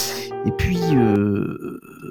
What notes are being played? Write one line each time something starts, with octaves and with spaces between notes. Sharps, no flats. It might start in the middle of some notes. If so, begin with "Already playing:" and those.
Already playing: A#2 G4
A#2
G4
A#3
A#2 A4
G4
F#4
G4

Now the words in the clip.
Et puis euh,